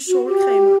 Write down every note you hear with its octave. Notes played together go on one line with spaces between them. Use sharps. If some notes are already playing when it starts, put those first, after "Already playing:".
F#4
G4